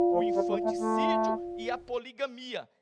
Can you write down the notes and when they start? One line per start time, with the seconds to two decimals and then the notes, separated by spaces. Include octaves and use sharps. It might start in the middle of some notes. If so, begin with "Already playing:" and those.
Already playing: F4 D5 F5
0.12 F3
0.35 G3
0.50 G3
0.64 A3
0.80 A3